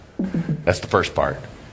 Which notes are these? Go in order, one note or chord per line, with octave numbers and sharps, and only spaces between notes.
F#3
E3
D3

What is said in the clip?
That's the first part.